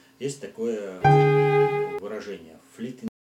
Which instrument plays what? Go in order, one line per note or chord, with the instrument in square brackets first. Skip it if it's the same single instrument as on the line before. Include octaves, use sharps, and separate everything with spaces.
[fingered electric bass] D3 [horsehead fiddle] G#4 [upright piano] G5